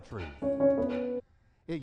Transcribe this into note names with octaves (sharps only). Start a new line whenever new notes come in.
C#4 C#5
C#4 C#5
B3 B4